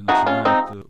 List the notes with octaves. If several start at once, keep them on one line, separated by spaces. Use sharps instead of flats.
C3 F3 G#3 D#4 F#4
C#4 F4
C4 D#4